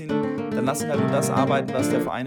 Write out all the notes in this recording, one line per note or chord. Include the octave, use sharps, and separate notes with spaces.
D3 A3 D4
C4
A#3
A3
A#3
A#3
C3 D#3 G3 A3
A#3
A#3
C4
A#3
A#3
D3 F3 A3 D4
A#3